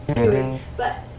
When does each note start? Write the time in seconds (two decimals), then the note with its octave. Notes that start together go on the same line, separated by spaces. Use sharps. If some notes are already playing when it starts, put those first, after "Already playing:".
0.09 D3
0.16 A#2
0.24 G#2
0.31 C3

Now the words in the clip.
doing. But